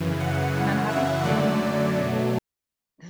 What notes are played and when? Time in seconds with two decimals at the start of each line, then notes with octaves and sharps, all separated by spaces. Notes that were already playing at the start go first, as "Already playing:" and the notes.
Already playing: F#2 C#3 E3
0.20 F#5
0.55 F#2 C#3 E3
0.90 E5
1.24 F#2 D3 F#3 A3 D5
1.93 B2 F#3 A3